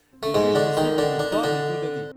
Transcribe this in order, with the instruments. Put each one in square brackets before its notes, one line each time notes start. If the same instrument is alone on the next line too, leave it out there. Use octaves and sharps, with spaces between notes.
[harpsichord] A3
G#2 G#3
D3 D4
D#3 D#4
D3 D4
D4
D#4
D3 D4